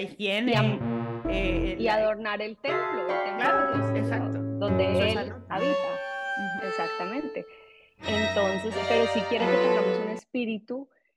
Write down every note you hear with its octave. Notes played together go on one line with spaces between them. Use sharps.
C3
A#2
F1 E4
F#4 G#4 E5 F5 A5 C6
D5 F5 G5 B5 C#6
C#4 G4 C#5 E6 G#6 E7
A2 C#4
F#2
C#5 A5
G5
A4
F#2 D#4 E5 A#6
G4 D5 D#5 F5 A#5
F#3 B3 F4 G4 A4 B4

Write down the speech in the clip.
higiene. Eh, y adornar el templo, el templo de Dios exacto. donde Él habita. Exactamente. Entonces, pero si quiere que tengamos un espíritu